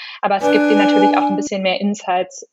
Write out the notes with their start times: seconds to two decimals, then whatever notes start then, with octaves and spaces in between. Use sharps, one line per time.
0.41 D4 B4 G#5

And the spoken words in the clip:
Aber es gibt denen natürlich auch ein bisschen mehr Insights.